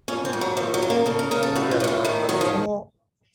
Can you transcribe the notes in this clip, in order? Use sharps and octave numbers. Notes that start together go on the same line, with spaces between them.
F2 C#4
C4
F2
F#3
D#2 F3
F#3
C#3
A#3
C#3 A4
A#4
C#3 A#4
A4
A2 F#4
F4
A2 F#4
F4
D#3 A3
D#3 F#3
F3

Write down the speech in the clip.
なるほどな。そう、いやでもなんかその、